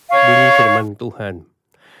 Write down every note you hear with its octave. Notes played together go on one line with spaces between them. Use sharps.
C#5 F5 C#6